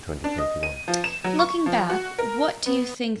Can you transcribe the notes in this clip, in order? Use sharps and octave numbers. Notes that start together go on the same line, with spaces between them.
D4
D#5
D#7
F3
E7
F#3
C#6
F3
F#4
A#4
B3